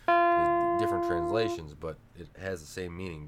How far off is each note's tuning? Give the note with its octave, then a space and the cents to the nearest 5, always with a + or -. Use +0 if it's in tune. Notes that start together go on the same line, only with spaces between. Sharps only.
F4 -25